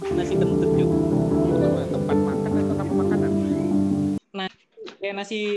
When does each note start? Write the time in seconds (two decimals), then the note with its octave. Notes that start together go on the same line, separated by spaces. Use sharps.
0.01 G4
0.10 D2 F4
0.21 D4
0.31 C3 E3 G3 G4
0.41 A4
0.50 D2
0.64 A4
0.71 C3 E3 G3
0.78 F4
0.91 D2 E4
1.11 C3 E3 G3 D4
1.31 D2 E4
1.41 F4
1.51 C3 E3 G3 B4
1.61 D5
1.71 G2 C5
1.91 D3 G3 B4
2.11 G2 A4
2.31 D3 G3
2.51 G2
2.71 D3 G3
2.91 G2 G4
3.04 F4
3.11 D3 G3
3.18 E4
3.31 G2 E4
3.41 D4
3.50 D3 E4
3.55 G3
3.60 F4
3.71 G2
3.91 D3 G3